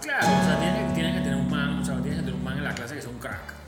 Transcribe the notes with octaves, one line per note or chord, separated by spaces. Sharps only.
D2 F#3 G#3 B3 E5 G#5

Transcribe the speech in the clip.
claro, o sea, tienes que, tienes que tener un man, o sea, tienes que tener un man en la clase que sea un crack.